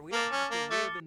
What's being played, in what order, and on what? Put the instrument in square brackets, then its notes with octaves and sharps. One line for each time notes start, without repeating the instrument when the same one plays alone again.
[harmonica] A#3 [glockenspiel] A5 D6 F6 A6 E7
[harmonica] C#4
A#3
[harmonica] A3 [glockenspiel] D6 A6 C#7 G7